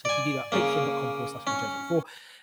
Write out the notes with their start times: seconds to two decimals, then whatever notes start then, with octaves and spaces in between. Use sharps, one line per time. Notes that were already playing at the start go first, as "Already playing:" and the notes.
0.05 D5 G#5
0.52 C#3 A#3
1.47 C#4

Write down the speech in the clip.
So if you do that, patreon.com forward slash Jones84.